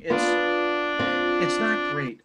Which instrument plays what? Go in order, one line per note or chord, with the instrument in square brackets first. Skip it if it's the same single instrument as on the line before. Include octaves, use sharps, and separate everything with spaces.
[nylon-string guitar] B3 F4 [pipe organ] D4
[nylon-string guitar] C4 F4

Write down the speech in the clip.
It's it's not great.